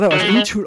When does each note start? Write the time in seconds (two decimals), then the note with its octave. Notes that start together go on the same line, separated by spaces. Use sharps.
0.13 F#3
0.20 G#3
0.29 F#3
0.36 G#3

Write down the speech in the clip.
der jo altså ingen tvivl